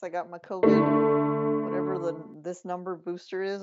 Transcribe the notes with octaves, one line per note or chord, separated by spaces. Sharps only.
D3 A3